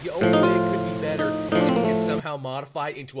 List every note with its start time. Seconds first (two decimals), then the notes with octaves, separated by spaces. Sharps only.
0.21 A2 F3
0.33 D#4
0.43 F4
1.19 D#4
1.52 A2 D#4
1.55 F3
1.61 D4
1.69 C4
1.76 A#3
1.85 A3